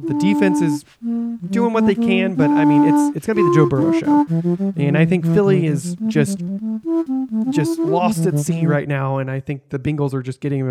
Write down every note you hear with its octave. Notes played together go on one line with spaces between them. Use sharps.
E4
D4
A#3
F3
G3
A3
A#3
C4
D4
F4
D4
E4
D4
E3
F3
G3
E3
F3
E3
E3
D3
E3
F3
A3
A3
G3
F3
G3
A3
E4
C4
A3
C4
D4
E4
E4
G4
A3
E3
D3
E3